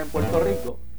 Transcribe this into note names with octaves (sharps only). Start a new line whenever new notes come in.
F2
A2
G2
E2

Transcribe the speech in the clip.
en Puerto Rico,